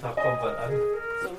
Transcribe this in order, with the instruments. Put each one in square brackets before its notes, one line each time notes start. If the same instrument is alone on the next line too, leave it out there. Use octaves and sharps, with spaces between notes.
[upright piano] D#5 [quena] G#5
[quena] A#4
G#4
A#4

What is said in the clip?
Tag kommt was an. Sollen